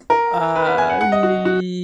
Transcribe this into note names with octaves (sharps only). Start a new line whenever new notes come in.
A#4
B4
B4
G#5
F#5
F#5
D#5
F#4
F#4